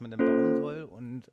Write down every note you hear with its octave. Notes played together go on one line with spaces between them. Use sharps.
A#3 C#4 F4 A4 C5